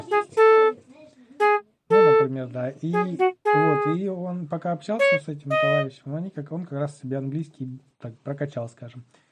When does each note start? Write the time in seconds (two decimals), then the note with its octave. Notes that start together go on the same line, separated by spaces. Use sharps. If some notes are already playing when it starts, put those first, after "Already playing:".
0.11 G#4
0.37 A4
1.40 G#4
1.90 A4
2.93 G#4
3.19 F#4
3.45 G#4
4.99 C#5
5.50 D#5